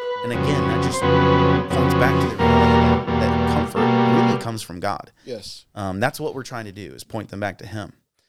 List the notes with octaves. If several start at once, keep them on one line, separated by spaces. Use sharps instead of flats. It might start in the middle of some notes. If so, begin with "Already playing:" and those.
Already playing: B4
F2 C#3 F#3 B3
C5
F2 C#3 F#3 B3 B4
F2 C#3 F#3 B3
E2 B2 G3 A#3 A#4
E2 B2 G3 A#3
B2 G3 A#3 A4